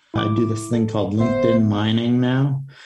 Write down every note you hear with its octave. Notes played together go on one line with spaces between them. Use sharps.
E4 D6
A4
G1 B3 C5 E5